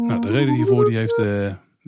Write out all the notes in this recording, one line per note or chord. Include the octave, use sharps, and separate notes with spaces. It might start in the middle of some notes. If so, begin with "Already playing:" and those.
Already playing: A#3
E4
D#4
D4
D#4
G4
G#4
A#4